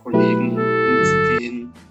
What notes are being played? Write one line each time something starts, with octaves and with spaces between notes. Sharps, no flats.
B2 F#3 A3 E4 G4 B4
A4
A1 G2 D3 F#3